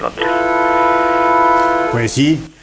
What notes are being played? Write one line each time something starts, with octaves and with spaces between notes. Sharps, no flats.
E4 F4 A4 B4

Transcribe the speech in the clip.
Londres. Pues sí,